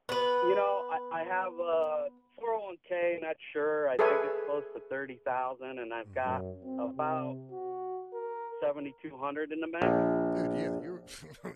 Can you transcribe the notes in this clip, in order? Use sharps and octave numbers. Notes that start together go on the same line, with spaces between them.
B3 B4
G#4 A4 B4 C#5 E5 G#5
F#2
C4
C3
F#4
A#4
A#1